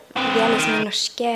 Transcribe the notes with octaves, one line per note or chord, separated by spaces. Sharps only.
C4 B4
D#3